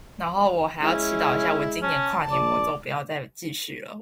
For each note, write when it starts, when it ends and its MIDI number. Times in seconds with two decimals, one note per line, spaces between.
0.82 1.91 56
0.82 1.63 61
0.82 1.83 64
1.83 2.15 61
1.83 2.70 81
2.31 2.67 34
2.31 2.75 74